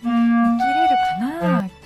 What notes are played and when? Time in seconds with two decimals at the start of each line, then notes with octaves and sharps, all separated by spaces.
0.05 A#3
0.60 F#5
1.41 F3